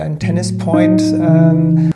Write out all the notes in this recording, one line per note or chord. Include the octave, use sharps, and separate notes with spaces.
A2 F#3
D#4
C#3 E3